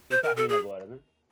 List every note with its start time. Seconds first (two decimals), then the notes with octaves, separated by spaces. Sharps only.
0.11 C5
0.24 A#4
0.37 A4
0.49 G#4